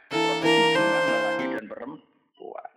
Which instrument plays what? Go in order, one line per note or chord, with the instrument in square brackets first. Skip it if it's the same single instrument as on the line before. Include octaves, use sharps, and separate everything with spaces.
[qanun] E3 A#3 D4 [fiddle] A4
[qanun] E3 A#3 D4 [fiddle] A#4
[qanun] E3 A#3 D4 [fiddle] C5
[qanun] E3 A#3 D4
C4 G4 D5